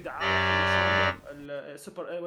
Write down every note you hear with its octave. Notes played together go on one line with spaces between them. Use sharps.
F#2 F#3 G4 D5 A#6